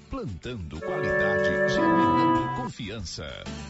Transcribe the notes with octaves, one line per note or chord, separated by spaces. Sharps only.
D3 G3 F#4 A4 C#5 D5
G#2 C3 B3 E4